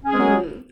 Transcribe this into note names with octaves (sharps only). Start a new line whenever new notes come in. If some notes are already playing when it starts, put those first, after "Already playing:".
F#3 G#3 C#4 G#4